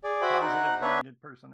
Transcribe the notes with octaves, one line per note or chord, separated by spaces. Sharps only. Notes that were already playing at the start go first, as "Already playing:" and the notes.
G#4 D5
F#4 C5 E5 G5 G#5 B5
D#4 F#5
B3 D4 B4 C#5 E5